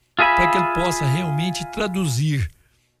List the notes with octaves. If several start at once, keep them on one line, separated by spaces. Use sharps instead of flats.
F4 G#4 E5 G#5 B5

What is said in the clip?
para que ele possa realmente traduzir